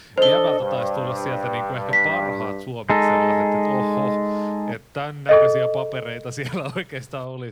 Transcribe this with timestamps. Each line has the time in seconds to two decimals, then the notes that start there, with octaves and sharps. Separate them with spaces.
0.18 D4 A4 C5 D#5 G7
0.60 G2
1.93 B6
2.90 G#3 D#4 A4
5.29 G#4 A4 D#5